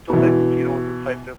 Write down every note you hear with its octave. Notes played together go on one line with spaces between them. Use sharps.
B2 E3